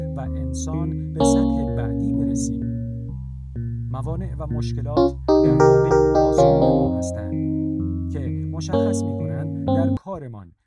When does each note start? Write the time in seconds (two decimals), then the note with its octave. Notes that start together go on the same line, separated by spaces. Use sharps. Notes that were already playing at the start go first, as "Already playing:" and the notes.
Already playing: D#2 D#3 C4
0.26 D#2
0.73 D#3
1.20 C2 A#3 C#4
1.68 A#2
2.14 C2
2.62 A#2
3.09 C2
3.56 A#2
4.03 C2
4.51 A#2
4.97 C2 C#4 F4
5.28 D#4 G4
5.44 C3 D#3
5.60 G4 A#4
5.91 C2 G4 A#4
6.15 D#4 G4
6.38 C3 D#3 C#4 F4
6.62 C4 D#4
6.85 F2
7.32 D#3
7.80 F2
8.26 D#3
8.73 G2 A#3 C#4
9.20 D#3
9.67 G2 C4